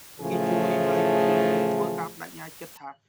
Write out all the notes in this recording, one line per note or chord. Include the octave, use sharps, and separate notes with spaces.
A2 C#3 E3 F3 A3 G#4